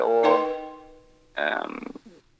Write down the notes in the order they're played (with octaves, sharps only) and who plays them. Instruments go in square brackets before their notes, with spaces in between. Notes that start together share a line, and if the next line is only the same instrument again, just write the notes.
[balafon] D#4 A#4 B4 D#5 G5 C6